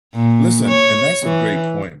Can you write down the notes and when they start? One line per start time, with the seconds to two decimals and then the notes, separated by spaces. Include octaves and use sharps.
0.15 A#2
0.68 C#5
1.24 E3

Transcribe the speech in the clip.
Listen, and that's a great point